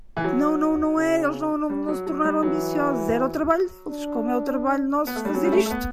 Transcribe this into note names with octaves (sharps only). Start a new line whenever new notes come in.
E3
F#3
C#3
G3
F#3
F#3
G3
E3 F#3
D4
B3
A3
G3
F#3 C#4
G3
A3
A3
B3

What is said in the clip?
não, não, não é, eles não, não, não se tornaram ambiciosos, era o trabalho deles, como é o trabalho nosso fazer isto.